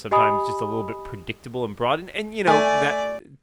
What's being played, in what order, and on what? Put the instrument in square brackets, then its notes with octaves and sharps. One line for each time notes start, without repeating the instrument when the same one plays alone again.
[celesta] G4 D#5 G#5 B5 D#6
[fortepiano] A3 G#5 [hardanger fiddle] D5